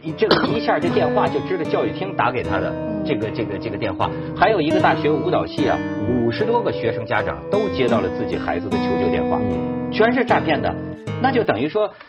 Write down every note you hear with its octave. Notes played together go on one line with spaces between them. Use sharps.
F2 D3
D4
C4
F2 D3 B3
C#4
E2 C3 D#3 D4
E2 C3 D#3 D#4
E2 C3 D#3
E2 C3 D#3
D#4
G2 D#3 E4
G2 D#3 D4
E2 C#3 E3
E2 C#3 E3
C4
A#3
F#2 D#3 B3
C4
F#2 D#3 B3
F2 C3 D#3
F2 C3 D#3 A3
G#2 D#3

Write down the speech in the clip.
这个一下这电话就知道教育厅打给他的这个这个这个电话？还有一个大学舞蹈系啊，五十多个学生家长都接到了自己孩子的求救电话，嗯全是诈骗的。那就等于说，